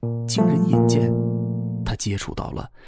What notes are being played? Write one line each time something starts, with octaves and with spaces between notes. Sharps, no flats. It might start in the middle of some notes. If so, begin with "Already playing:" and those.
A#2
F3 A3
A#2